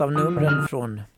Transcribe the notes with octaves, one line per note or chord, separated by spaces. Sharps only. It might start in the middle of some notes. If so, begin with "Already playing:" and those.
F3 D#6
D3
F6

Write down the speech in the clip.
av numren från